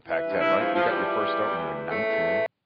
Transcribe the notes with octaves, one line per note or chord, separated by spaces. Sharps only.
E3
G2
E3 E4
E2 F3
E2 F3
E3 G3
E3
E2
E2
E3
E2
C#3 A3
E2
E3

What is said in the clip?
Pac-10, right? You got your first start when you were 19